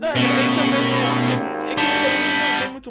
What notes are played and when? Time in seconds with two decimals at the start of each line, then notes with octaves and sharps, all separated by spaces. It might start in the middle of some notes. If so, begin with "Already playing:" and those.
0.15 G#1 D#2 B2 A3 C#4
1.77 G3 B3 D4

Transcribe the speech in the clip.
ligado? Aquele então, mas é, é, é que o Tarantino não tem muito